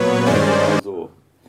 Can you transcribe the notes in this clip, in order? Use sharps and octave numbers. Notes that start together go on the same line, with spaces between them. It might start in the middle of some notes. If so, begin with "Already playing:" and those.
Already playing: A#2 F#3 B3 B4 C#5
G2 D#3 G#3 C#4 C5 D5